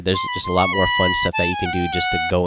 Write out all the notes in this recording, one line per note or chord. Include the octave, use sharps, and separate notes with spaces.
C6
B5
C6
C#6
B5
A5
G#5
F#5
G5
F#5